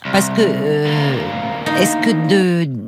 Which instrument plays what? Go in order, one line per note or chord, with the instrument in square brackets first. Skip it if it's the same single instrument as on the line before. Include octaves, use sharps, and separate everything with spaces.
[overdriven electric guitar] C2
D2 A#3
[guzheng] D#4